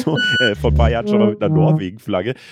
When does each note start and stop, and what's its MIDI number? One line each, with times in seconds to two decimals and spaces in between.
0.16 0.47 90
0.57 0.85 38
1.03 1.28 56
1.43 1.74 51